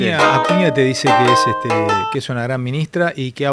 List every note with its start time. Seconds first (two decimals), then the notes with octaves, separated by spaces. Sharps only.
0.19 G#3 A#3 B3 D#4
0.44 D4 D#5
1.07 C4 D4 G4
1.25 D#3 C5
1.70 E3
1.89 A4